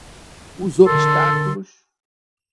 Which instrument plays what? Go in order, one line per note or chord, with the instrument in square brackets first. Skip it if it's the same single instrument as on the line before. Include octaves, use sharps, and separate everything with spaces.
[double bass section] D3 [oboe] A4 [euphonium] A#4 [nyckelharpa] C6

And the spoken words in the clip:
os obstáculos